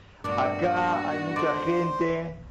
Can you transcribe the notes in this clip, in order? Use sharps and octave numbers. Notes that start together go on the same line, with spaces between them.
D2 G2 A#2 B3 D4 F#4
D#4 A4 C5 D5